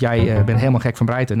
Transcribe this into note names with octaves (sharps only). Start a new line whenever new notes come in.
F#2
G2
B2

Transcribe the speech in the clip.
jij eh, bent helemaal gek van Breiten.